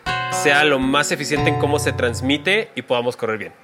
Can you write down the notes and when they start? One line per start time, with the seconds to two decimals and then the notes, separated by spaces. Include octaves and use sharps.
0.06 B2 F#4 C5 C#5
0.32 F#3
0.82 A#3
1.36 F#2 B2 D3 A#5